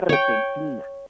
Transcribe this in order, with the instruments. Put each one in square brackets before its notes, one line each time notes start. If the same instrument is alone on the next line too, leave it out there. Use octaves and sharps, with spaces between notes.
[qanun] C#5 G5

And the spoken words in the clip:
repentina.